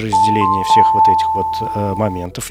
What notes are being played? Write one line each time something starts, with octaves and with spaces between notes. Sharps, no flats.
A5
C6
A5
A5